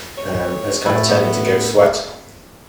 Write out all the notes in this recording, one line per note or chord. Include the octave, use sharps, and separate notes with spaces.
C#5
A2 A3 E4
B3